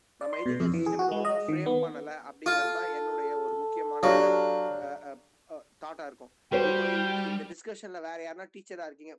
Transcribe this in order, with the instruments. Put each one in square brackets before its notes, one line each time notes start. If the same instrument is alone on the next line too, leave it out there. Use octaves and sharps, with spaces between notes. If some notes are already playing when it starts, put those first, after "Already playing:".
[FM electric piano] D5
C6
B2
F2
E3
G#4
F#4
G#3
D#5
D#3
B3
[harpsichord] F4 [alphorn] A4
[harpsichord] F#3 [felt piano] D4 G4 F5
[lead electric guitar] G3 [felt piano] F#4 C5 [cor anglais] G5